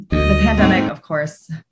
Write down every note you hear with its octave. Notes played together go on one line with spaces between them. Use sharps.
D2 D#5
G#2 A3 C4